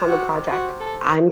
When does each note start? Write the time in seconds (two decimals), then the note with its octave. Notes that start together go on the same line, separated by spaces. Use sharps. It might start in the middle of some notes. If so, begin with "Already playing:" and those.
Already playing: C3
0.08 F#4
0.52 F#4
0.80 A4